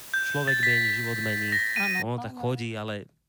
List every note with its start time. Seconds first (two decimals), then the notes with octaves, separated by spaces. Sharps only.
0.14 G6
0.48 A6
0.63 B6
1.52 A#6
1.76 D#7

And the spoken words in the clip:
človek mení, život mení, ano, ono tak chodí, ale...